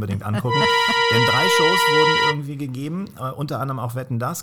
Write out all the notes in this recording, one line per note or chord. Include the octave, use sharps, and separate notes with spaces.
A#4 B5